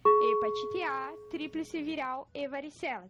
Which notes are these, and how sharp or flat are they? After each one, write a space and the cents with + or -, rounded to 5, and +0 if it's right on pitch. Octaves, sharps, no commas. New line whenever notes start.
G#4 +30 C#6 +10